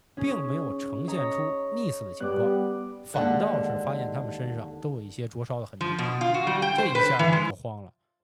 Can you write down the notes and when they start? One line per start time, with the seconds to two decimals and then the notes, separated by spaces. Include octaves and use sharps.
0.17 C#4 G#4
1.08 C#5 D#5 A#5
2.20 G3 B3 D6 F#6
3.14 D#2 D3 G#3 F#5
5.81 F3
5.99 B2
6.21 F4
6.34 F#4
6.47 G3
6.62 G5
6.78 C5
6.95 B4
7.19 E3
7.33 G#3